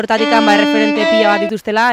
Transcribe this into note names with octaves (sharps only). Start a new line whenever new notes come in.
D4
E4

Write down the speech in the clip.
hortatik ba, referente pila bat dituztela,